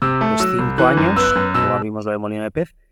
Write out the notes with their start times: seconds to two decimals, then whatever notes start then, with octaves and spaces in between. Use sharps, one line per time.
0.02 C3 E6
0.21 A3
0.40 F#3 E6
0.59 C2
0.78 E3 F#6
0.97 F#2
1.16 B3 E6
1.23 F#6
1.31 F#2 E6
1.54 B2 E6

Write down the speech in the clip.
pues cinco años, o abrimos lo de Molino de Pez,